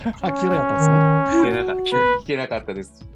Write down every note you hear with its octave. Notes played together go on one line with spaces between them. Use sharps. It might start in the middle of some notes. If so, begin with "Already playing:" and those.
C#4
D#3
F#4
B4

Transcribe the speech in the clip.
あ、 聞けなかったんですね。聞けなかった聞けなかったです。